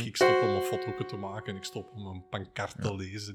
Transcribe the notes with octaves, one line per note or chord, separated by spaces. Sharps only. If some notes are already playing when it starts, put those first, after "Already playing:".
F#4 C5 F#5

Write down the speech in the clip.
ja. Ik stop om een foto te maken en ik stop om een pancart te lezen